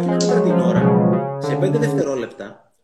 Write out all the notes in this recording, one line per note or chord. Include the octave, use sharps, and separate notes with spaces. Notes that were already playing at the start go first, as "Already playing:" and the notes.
Already playing: F3
G#3
F#3
F3
B2
C#3
C#3
D3
D3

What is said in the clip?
χιλιόμετρα την ώρα, σε 5 δευτερόλεπτα,